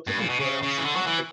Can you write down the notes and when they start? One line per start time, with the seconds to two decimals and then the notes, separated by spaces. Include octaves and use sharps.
0.07 G2
0.18 A#2
0.29 B2
0.40 C#3
0.63 C#3
0.77 E3
0.84 D3
0.95 F#3
1.07 E3